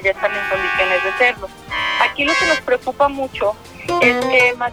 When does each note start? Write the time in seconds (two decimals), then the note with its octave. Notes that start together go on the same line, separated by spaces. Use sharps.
0.16 F#4 G4 G#5
1.71 D#4 E4 C#5 D5 B5 C6
2.26 G4 C5 C#5
3.89 F4
4.02 B3
4.22 C4
4.40 B4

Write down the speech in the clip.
ya están en condiciones de serlo. Aquí lo que nos preocupa mucho es que más